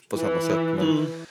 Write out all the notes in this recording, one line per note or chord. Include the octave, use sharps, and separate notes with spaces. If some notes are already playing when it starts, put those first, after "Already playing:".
E3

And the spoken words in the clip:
på samma sätt. Men,